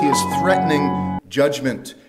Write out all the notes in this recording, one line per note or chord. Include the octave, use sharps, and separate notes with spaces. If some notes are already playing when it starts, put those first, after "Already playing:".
Already playing: F#3 G#5
F#1 B5
C#3 G#5
F#2 F#5
F#3
F#1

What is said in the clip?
He is threatening judgment.